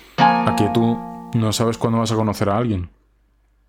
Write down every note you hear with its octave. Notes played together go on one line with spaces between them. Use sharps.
F3 A#3 G#5